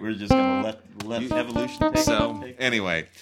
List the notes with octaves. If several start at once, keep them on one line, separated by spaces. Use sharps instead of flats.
C4
D#4
D4
D#4
D#4
D4
D4